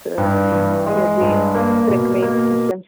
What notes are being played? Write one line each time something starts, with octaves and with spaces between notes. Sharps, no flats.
G2
E3
G#3
G2
A#3
B2
A#3